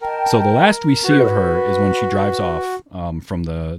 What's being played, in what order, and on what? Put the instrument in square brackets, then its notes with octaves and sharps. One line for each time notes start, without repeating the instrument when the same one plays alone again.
[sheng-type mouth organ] A#4 [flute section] D#5 G5 A5
[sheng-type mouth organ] F#4 [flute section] B4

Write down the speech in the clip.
So the last we see of her is when she drives off um, from the